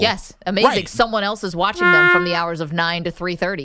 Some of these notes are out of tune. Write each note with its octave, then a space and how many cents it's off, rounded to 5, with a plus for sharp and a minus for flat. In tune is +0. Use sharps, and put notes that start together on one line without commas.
F4 +25